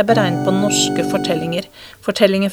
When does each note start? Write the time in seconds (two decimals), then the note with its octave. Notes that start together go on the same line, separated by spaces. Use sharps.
0.08 G1 C3 D4 F#5